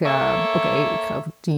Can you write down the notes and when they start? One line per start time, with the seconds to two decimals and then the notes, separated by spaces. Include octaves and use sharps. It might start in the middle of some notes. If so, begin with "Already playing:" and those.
0.05 A#3 A4 C#5 E5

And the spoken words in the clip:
uh, oké, ik ga over 10